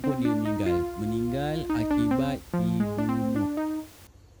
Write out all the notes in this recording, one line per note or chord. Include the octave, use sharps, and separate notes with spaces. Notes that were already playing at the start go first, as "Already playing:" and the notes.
C4
D4
D#4
F4
D#4
D4
C4
F3
G#3
D4
C4
D4
D#4